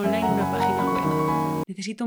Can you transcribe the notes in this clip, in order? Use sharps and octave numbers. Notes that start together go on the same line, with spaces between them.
F#2 E5 G#5
F#5 A#5
F#1
G#5 B5
A#3
F#5 A#5
F#2 B5
C#6
B5
D#3 C#6
B5
C#6
A#3 G#5 B5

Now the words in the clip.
online y una página web. Necesito